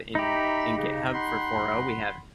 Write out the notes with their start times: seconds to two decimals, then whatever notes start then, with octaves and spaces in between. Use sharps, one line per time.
0.15 D#4 G4 E5 A#5 B5
0.77 C#3
1.13 F#5 B5 C6